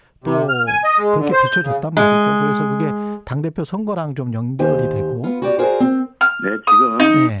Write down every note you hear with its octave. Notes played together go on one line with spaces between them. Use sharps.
C3
F6
G#5
D#5
G#3
D3
C5
G6
C#3
G#3
D#2 G4 C5 G#5
B3 F4
F#4 G4 D5
F4 F#4 G#4 A#4 C5 D5
C4
F6
D#6
D#4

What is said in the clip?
또 그렇게 비춰졌단 말이죠. 그래서 그게 당 대표 선거랑 좀 연결이 되고 네, 지금 네.